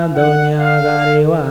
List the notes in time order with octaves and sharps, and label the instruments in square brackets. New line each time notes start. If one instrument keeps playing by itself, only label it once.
[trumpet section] F#5
F5